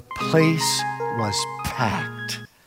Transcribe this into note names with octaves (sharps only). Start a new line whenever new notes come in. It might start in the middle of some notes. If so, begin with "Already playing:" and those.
C6
C3 G#3 D#6
C6
A#5
G#5
A#4
C6
C6
D#6
A#2 G#3 F6
G#6
G#6